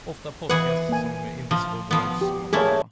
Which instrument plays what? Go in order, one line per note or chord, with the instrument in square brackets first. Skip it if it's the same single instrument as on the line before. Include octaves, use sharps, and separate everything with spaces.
[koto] E3 G#4 F#5 [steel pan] B4
[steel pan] A#3 G#5
[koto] F3
F3 B3
[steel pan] G4
[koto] A3 A#3 E4 [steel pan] G#4 C#5